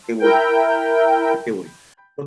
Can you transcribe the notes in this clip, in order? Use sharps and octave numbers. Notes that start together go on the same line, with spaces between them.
E4 A#4 G5